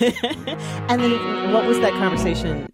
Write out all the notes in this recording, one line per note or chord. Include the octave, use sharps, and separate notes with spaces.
G#2 D#3
F#3 B3 F#4 A#4
A#1 B2 F3 A3 F#5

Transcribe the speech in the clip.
right? and then, what was that conversation?